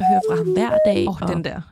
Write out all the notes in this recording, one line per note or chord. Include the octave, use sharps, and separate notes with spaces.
F#5
A4
F#4
D#5
F4